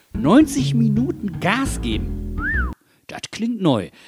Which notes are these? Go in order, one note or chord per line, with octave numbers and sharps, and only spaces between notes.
A3
C#4
C#3
D#2
D#3
A1
E1
D4
B1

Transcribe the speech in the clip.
90 Minuten Gas geben. Das klingt neu.